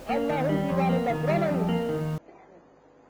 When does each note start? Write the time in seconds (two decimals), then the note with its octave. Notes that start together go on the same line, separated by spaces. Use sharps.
0.09 A#3
0.29 D#3
0.49 G3
0.69 F2
0.89 A#3
1.10 D#3
1.29 G3
1.49 F2
1.69 A#3
1.89 D#3